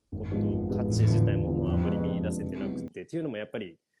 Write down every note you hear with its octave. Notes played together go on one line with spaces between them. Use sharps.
G#1
G#2 F3 G#3 B3
G#1
G#2 F3 G#3 B3
E2 A2
D3 F3 B3 E4
E2
D3 F3 B3 E4
F2 C3
G#3 B3 D4
C3
G#3 B3 D4
C3
G#3 B3 E4